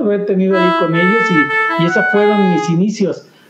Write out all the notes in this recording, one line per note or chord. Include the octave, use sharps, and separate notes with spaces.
E4
A4
A4
E4
F#5
G#4